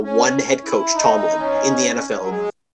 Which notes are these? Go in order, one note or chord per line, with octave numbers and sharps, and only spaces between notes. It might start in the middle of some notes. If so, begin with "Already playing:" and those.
C#4
E4
D#4
C#4
F#3
G#3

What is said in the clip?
one head coach, Tomlin, in the NFL.